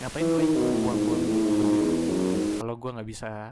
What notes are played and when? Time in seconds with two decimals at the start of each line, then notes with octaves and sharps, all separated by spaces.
0.21 E3
0.38 D#3
0.56 B2
0.74 A2
0.92 G#2
1.10 E2
1.28 A2
1.45 G#2
1.64 G#2
1.81 E2
2.08 F#2
2.34 G#2